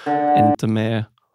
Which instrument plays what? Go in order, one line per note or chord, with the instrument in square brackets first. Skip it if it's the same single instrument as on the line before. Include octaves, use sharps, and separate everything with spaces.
[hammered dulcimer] D3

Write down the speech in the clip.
endte med